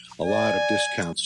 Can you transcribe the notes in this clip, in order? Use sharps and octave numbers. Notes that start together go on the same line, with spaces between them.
D5 G#5